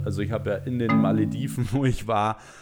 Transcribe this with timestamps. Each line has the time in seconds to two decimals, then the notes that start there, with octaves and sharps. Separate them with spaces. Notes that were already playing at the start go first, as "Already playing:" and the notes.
Already playing: F#2 C#3
0.89 D#3 A3 C#4